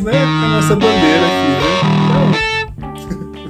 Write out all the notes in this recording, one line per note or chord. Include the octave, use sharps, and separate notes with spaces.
D#3
C#4 F#4
A#4 C#5
D#3 G3
A4